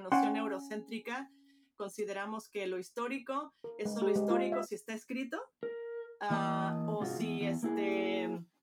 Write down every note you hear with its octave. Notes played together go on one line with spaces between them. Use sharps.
C#4 F#5 G5 C6
A#4
G#3
G4
G#3
F4
E5
A#4
E3 A#3 D#5 G5 A5
G#2 C3 G#3 F4 F#4
E2
E2
A#3 E4 G#4